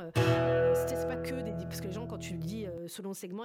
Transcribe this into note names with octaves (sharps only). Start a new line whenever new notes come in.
E2 B2 E3